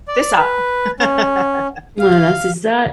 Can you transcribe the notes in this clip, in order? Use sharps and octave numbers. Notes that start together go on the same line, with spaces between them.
D5
B4
C#4
F5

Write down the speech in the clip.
C'est ça. voilà, c'est ça.